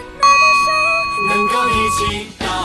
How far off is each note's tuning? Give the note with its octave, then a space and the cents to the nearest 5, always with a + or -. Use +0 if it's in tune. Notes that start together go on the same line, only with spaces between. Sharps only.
C#6 +30